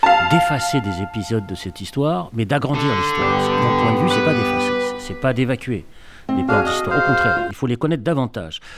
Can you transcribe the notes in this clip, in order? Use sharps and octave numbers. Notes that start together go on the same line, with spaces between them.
F5 A5
D3
G2 B3 G4
B4
C4
D4 F#4 G#4 F5 G#5
D#5
C5 F5
F4 F5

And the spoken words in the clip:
d'effacer des épisodes de cette histoire, mais d'agrandir l'histoire. Mon point de vue, c'est pas d'effacer, c'est pas d'évacuer des pans d'histoire. Au contraire, il faut les connaître davantage.